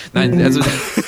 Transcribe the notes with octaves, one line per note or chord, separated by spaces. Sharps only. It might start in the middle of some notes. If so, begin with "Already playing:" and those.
F#3
B2
F3
C3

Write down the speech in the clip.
Nein, also